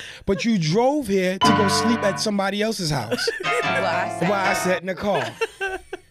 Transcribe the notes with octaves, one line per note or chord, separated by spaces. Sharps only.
G2 D3 A3 F5 B5 F#7
F4 G#4 C5 C#5 D#5 E5
A2 F#3 C#4 E4 D5 A5
F3
F#3 E4
F3 D#4 F#4 A4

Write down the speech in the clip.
but you drove here to go sleep at somebody else's house Well, I sat. while the I sat in the car.